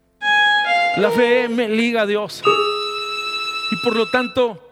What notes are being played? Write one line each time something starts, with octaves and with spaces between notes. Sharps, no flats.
G#5
F5
A#4
G#4 D#6 E6 F7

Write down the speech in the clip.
La fe me liga a Dios. Y por lo tanto